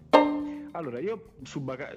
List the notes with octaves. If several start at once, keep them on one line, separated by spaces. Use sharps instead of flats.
D4 C5 A#5